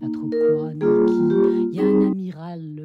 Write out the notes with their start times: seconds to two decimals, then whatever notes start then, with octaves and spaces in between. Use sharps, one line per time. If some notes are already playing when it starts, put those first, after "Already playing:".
Already playing: A#3 D#4
0.32 A#4
0.81 G3 A#3 F4 G#4
1.30 G4
1.78 G3 C4 D#4 G#4